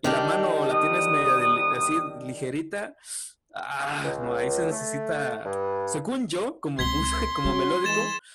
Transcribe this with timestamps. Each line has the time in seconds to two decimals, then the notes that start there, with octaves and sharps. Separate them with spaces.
0.04 D#3 G3 D4
0.70 D2 B3 D#6
4.04 C#2
4.70 A3
5.45 G2
6.79 C#2 C4 C6 G#6 B6 G7
7.45 G3 C#4 F#4
7.84 E3 G#3 G#6 A6 E7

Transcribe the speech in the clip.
y la mano la tienes media así ligerita, ah, no, ahí se necesita, según yo, como, como melódico,